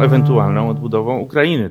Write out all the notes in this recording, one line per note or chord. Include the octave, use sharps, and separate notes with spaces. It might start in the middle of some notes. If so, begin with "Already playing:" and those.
Already playing: D3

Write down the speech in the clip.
ewentualną odbudową Ukrainy.